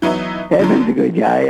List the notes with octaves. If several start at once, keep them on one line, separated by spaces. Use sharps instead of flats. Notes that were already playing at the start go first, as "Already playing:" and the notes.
E3 F#3 B3 D#4 E4
D3 F3 F#3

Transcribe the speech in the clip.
Edmond's a good guy.